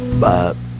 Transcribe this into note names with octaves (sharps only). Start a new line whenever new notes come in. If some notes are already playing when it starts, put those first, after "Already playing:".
Already playing: B3
B2
C3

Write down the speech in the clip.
uh,